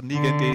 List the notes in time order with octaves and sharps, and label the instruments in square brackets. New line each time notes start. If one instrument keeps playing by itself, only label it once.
[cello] D3